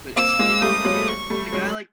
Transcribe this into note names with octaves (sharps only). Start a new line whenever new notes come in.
A#3 C4 E6
G#3 A#3
G3 A3 D#6
F#3 G#3
C#6
G3 A3
F#3 G#3